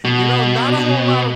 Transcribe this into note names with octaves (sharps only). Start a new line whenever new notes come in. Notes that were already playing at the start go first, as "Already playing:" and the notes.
B2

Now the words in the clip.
You know, not a whole lot of